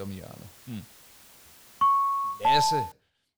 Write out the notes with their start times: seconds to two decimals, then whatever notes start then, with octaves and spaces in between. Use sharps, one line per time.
1.81 C#6
2.45 A5